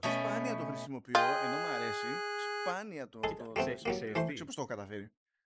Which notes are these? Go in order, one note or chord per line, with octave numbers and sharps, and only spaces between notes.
B2 A3 C#4
F4 G#4 D#5 G5 F#6
G#3 G#4 A4
G3 A3 B3 C4
F#3 G3 A#3
E3 A3 C5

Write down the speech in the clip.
Το σπάνια το χρησιμοποιώ, ενώ μου αρέσει. Σπάνια το, Κοίτα, το, το χρησιμοποιώ. Δεν ξέρω πώς το έχω καταφέρει.